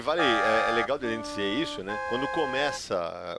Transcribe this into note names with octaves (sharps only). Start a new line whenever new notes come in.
D5 F5 G5 G#5 D#6
D4
C5 G#5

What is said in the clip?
vale, é, é legal de dizer isso, né? Quando começa